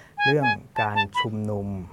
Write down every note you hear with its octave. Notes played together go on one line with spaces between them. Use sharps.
G#5
G#5
A5
A5
B5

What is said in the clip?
เรื่องการชุมนุม